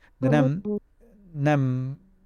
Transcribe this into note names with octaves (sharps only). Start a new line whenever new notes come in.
C4
A#3
C4
G#3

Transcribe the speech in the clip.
de nem, nem,